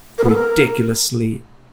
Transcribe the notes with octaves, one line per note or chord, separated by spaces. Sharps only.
A#4
B3
A4
A#4